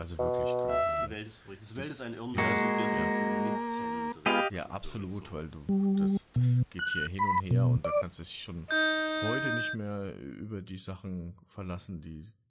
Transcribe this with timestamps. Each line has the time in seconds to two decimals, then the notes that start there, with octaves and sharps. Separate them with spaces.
0.19 B2
0.71 E5
2.38 G#3 A#3 F#4
4.26 G#3 B3 F4 G4 D#5 F5
5.69 G3
6.36 B2
6.79 F#6
7.19 B5
7.51 B2
7.85 D5
8.71 D#4 G6